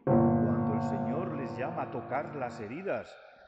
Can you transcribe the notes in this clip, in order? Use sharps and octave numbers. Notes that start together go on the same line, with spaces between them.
G1 A#2